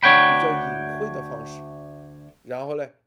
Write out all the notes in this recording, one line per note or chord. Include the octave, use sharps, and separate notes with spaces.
D2 D4 C#5 F#5 G5 B5